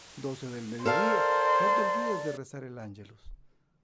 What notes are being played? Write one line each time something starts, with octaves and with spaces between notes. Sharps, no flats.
A4 A#4 C5 D5 F5